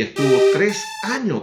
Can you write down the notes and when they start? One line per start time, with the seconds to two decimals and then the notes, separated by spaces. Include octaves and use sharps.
0.16 G4 D#5
0.69 A5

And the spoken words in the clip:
estuvo tres años